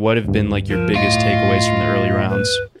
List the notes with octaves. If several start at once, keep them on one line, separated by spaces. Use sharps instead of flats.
D2 G2
F3 A#4
A2 F4 D#5
B4